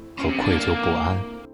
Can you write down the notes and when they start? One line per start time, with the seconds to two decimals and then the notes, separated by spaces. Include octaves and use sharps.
0.19 C#3
0.29 C3
0.39 D4
0.49 A#3
0.59 A#3